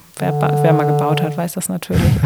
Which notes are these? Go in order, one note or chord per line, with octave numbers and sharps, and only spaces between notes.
D3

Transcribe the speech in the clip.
wer, wer mal gebaut hat, weiß das natürlich.